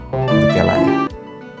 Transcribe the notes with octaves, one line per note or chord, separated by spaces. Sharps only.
C3
D3 A3 E4 D5
E5
C#4 E4 F4
G4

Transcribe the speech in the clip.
do que ela é.